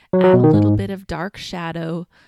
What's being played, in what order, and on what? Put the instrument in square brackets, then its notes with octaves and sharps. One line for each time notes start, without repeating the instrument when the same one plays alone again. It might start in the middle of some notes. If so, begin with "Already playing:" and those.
[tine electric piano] F#3
F#3
B2
D#3
G#2